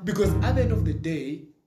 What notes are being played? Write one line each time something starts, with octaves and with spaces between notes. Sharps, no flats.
D2 G#2 D#3 E3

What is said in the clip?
Because at the end of the day,